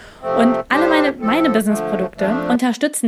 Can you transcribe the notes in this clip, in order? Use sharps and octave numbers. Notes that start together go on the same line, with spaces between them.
C3 F3 A3 C4
A2 G3 D4 G4 C5
A2 F3 C4 A4
D3 F3 A3
F2 F3 A3 D4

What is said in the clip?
Und alle meine, meine Business-Produkte unterstützen